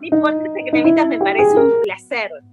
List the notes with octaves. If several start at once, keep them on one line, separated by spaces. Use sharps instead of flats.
D#4
D#4
E4
G4
G#4
A#4